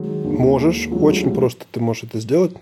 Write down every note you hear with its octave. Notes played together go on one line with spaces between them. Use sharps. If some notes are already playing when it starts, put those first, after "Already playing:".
Already playing: D#3 F#3 G#3
D#2 D3
F2 C#3 E3 F#3 G#3
G3 A3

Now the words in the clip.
Можешь, очень просто ты можешь это сделать.